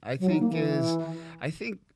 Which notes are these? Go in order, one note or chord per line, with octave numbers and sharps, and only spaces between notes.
F#3
D#4
A#3
E3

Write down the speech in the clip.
I think is, I think